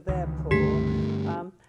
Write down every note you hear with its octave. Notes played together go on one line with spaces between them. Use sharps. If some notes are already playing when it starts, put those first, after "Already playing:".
C#2 D#3 E3
G2 D3 A3 G4 B6